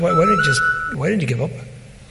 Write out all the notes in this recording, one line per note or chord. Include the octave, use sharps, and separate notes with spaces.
E6
E6
F#6